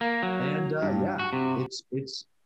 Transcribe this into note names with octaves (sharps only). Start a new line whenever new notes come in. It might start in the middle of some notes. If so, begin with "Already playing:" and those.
A#3
F#3
G2
F#4
C3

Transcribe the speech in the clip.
And uh, yeah, it's it's.